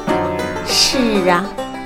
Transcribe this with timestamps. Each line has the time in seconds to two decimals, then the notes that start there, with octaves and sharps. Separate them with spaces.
0.07 F2 D3 F#3 D#4
0.93 C#4